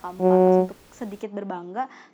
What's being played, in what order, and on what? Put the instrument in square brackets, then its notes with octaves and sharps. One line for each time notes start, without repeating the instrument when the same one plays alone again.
[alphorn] F#3